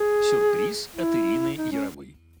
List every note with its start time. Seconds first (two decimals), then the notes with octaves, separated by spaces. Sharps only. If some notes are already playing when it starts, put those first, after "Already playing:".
Already playing: G#4
0.96 E4
1.57 D#4
1.72 C#4